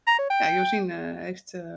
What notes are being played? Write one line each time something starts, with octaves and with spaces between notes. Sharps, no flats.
A#5
C#5
G5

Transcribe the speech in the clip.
ja, Josien heeft